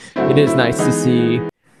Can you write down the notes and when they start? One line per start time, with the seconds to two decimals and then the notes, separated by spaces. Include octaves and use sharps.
0.16 D3 F#3 A3 C4 E4
0.47 E4
0.78 E3 G#3 B3 D#4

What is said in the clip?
it is nice to see